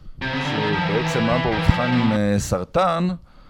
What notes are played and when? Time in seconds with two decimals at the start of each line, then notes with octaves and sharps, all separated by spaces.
0.22 C3
0.33 C#3
0.45 D3
0.56 D#3
0.73 F3
0.83 E3
0.94 D#3
1.05 E3
1.52 D#3
1.57 E3
1.69 F3
1.80 F3
1.92 B2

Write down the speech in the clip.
כשבעצם אבא אובחן עם סרטן,